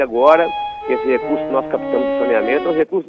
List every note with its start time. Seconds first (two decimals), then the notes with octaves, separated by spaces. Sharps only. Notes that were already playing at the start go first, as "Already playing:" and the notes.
0.17 G#5
0.83 A4
1.24 D#3
1.78 C#4
2.42 F#4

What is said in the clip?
agora, esse recurso que nós captamos de saneamento é um recurso